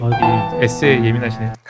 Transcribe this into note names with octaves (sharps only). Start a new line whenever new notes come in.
G5
E3 A5
B3
A2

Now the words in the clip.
어. 이 S에 예민하시네.